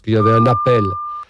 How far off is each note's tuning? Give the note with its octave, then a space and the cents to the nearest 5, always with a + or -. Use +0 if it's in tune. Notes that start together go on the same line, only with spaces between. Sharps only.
D6 +30